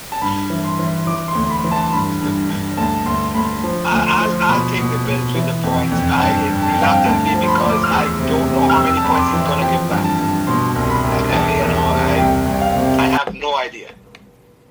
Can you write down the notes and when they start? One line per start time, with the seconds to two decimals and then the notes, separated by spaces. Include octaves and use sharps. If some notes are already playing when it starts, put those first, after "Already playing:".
0.12 A5
0.21 G2 B5
0.50 E3
0.65 C6
0.79 E3
1.07 E3 D6
1.28 C6
1.35 D2
1.50 B5
1.64 E3
1.71 A5
1.93 G2 B5
2.21 G2
2.50 G2
2.77 D2 A5
3.06 D2 C6
3.34 D2 B5
3.64 F3
3.91 D2
4.06 C6
4.20 F3
4.49 B2 B5
4.78 B2
5.05 B2
5.35 E3
5.63 F2
5.91 F2
6.20 G2 A5
6.48 G2
6.63 A5
6.72 G2 G5
6.82 F5
6.90 G5
7.05 D2 A5
7.26 A5
7.34 F3
7.43 C6
7.48 B5
7.62 D2
7.70 D6
7.84 F6
7.90 E2 E6
8.19 C3
8.48 C3
8.70 F6
8.76 F2 E6
8.97 A5
9.04 F2 B5
9.12 C6
9.19 D6
9.33 E3
9.62 F3 G5
9.90 G2
10.04 A5
10.18 G2
10.47 B2 C6
10.76 C2
10.90 B5
11.04 C2
11.32 E2 A5
11.62 E2
11.76 A5
11.89 C3
12.18 C2 G5
12.46 C2
12.53 G5
12.61 F5
12.75 C3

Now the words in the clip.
The, I, will I'll take the Bills with the points. I reluctantly because I don't know how many points he's going to give back. I, you know, I I have no idea.